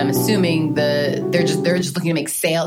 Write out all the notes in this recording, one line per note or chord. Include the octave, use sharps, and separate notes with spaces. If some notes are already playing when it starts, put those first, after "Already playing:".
Already playing: B2 F#3 G4
D4
B2 F#3 E4
B2 F#3 D4
B2 F#3
C#3 G3 E4
F#4
C#3 G3 G4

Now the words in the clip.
I'm assuming the they're just they're just looking to make sale.